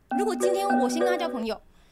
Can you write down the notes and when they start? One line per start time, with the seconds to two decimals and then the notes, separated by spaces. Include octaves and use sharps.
0.11 B3
0.40 F#4 B4 D5
0.70 B3
1.01 F#4 B4 D5